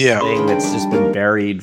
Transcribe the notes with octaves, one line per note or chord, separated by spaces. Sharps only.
C#3 G#4 B5 C6
G2 D#3 A#3
G3 G#3 G5
F2 G3 D4
D#2 A#4 C#5 D5 F5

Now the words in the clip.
Yeah. thing that's just been buried